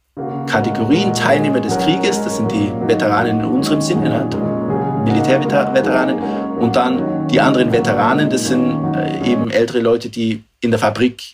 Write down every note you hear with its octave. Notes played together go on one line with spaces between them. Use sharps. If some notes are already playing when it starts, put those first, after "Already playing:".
C#3 A#3 F#4
G#3 F#4 A#4
A#2 G#3 F#4 A#4
G#3 C#4 G#4
F#3 C#4 F#4 A#4
G#3 C#4 A#4
A#2 F#3 A#3
F#3 A#3 D#4
F#3 A#3 D#4 F#4
D#3 G#3 C#4
A#2 F#3 D#4 G#4
A#2 G#3 C#4 A#4
C#3 F#3 C#4 G#4
C#3 A#3 D#4 F#4 A#4
G#3 F#4 A#4
F#3 A#3 D#4 G#4
G#3 C#4 F#4 A#4
F#3 A#3 F#4
D#3 F#3 C#4
C#3 G#3 D#4
A#2 F#3 A#3 F#4 A#4
A#2 G#3 D#4
D#3 A#3 C#4
F#3 D#4 F#4
A#2 G#3 C#4 G#4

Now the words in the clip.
Kategorien, Teilnehmer des Krieges, das sind die Veteranen in unserem Sinne, ne, Militärveteranen, und dann die anderen Veteranen, das sind äh, eben ältere Leute, die in der Fabrik,